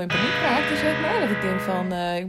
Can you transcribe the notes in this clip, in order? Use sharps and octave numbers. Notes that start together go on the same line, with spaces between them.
G#3 B4